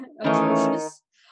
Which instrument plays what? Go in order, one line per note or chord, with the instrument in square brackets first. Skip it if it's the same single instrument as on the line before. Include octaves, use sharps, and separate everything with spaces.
[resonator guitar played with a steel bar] D#3 D#4 [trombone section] E3 A3 C#4